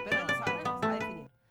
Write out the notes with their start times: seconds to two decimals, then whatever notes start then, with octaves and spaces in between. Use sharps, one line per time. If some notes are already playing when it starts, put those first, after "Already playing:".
Already playing: B4
0.12 D5
0.29 D5
0.47 B4
0.65 B3
0.82 A3
1.00 B4